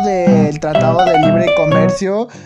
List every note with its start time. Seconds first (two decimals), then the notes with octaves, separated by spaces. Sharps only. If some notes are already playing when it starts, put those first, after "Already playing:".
Already playing: F#5
0.27 B2 G3
0.75 B2 G3 E5
0.99 F#5
1.07 E5
1.14 F#5
1.23 B2 G3 E5
1.47 D5
1.71 B2 F#3 C#5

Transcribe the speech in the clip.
del Tratado de Libre Comercio